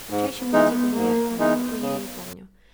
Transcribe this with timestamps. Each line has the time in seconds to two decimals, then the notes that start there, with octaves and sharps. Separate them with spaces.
0.11 G#2
0.39 B3
0.53 E3 G#3 D#4
0.68 B3
0.96 G#2 A#3
1.38 E3 G#3 B3 D#4
1.82 C#3